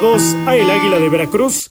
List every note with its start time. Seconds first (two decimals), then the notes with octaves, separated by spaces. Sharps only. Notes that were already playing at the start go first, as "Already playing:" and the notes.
Already playing: D#3 D#4
0.13 E3
0.57 D4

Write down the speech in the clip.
2 a el Águila de Veracruz.